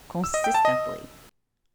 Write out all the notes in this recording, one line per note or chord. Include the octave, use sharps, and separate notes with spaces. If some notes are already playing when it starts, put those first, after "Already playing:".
E6
D#5
G5
A5
D#5